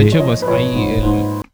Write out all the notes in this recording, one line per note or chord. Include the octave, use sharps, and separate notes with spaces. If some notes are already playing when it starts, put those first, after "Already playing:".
Already playing: F3
C#5
F3 D#5
B4
F3 C#5
G#2
G#2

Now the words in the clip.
De hecho, pues ahí el,